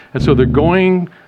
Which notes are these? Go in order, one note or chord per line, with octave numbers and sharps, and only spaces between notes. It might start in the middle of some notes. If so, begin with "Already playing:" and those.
D2 B2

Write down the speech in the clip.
And so they're going